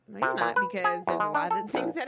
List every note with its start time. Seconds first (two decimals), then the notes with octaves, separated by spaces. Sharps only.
0.22 C3
0.41 A#2
0.56 B4
0.84 G#4
1.07 E2
1.20 G#3
1.35 D4
1.51 A4
1.75 A#1